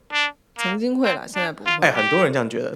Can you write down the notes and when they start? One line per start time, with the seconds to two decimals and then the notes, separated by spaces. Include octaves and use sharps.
0.13 D4
0.58 A#3
1.05 C4
1.35 D4
1.66 F4
1.95 G4